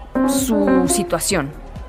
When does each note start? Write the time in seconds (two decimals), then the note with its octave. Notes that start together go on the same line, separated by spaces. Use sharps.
0.15 C4
0.24 C#4
0.32 C4
0.52 D4
0.60 C#4
0.67 C4
0.75 C#4
0.90 F4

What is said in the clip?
su situación